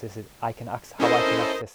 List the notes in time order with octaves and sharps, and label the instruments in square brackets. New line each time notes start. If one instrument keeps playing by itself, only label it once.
[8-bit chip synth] C#4 E4 A4 [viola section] A#4 C5 D#5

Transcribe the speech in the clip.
this I can access how I can access